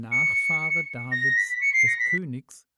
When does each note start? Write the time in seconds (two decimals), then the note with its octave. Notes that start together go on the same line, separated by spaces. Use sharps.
0.12 C#7
1.12 A#6
1.37 B6
1.61 C#7
1.74 C7
1.87 A#6
1.99 B6